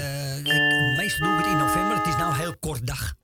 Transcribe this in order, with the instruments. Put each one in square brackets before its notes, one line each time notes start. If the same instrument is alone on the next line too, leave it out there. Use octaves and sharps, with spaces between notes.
[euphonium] D3 [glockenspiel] A6 F7 G7
[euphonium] D#4 [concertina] G#4